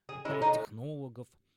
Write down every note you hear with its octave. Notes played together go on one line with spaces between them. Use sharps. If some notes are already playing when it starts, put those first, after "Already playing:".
G#4
A2 E3 G#3 E4
D#4